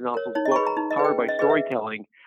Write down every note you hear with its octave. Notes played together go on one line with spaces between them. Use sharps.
A#4 C#5
D#4 C#5
D#5
C#6
G#4 B4 B5
A#5
D#4
D#5
G#4 B4
G5
C#4
D#5
G#4 B4 D#5
E5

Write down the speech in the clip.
Nossel's book, Powered by Storytelling,